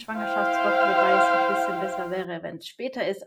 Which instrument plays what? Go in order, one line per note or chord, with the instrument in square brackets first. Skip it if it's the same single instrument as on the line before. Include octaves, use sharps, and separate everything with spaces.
[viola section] E4 C5 F5 G5